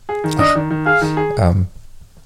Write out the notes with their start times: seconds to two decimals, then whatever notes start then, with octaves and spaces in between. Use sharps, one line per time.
0.09 G#4
0.24 D#3
0.39 D4 D#5
0.55 D#3
0.70 D#3
0.86 G#4 F5
1.01 D#3
1.17 G#4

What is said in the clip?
Ach, ähm,